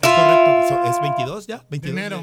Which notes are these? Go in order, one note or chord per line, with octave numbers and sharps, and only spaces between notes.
E4 F4